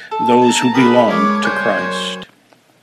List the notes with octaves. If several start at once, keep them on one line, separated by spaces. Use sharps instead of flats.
A4
A5 A#5
G4 G#4 A#4 B4 B5
G#3 A#4 C#5 D6
C3 G3 C5 G5 G#5 F#6 G6
F#2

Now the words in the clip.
those who belong to Christ.